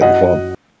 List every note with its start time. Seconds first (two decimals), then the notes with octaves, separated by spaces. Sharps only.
0.01 F#2 D#5 F#5